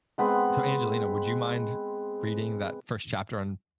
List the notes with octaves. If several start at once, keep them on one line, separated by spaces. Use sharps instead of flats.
G#3 B3 C4 B4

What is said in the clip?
so Angelina, would you mind reading that first chapter on